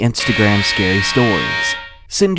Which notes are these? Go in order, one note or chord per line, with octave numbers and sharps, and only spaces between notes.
A#4 C#5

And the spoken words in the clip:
Instagram scary stories? Send